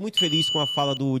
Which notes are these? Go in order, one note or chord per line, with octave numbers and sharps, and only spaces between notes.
F#7